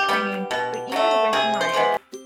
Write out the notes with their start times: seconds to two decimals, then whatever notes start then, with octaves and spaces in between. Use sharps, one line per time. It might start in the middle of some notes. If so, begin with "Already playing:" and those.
Already playing: G4
0.09 G3 B3
0.51 B2
0.92 F#3 A3
1.33 C3 G#4
1.61 C5
1.74 E3 G#3 B3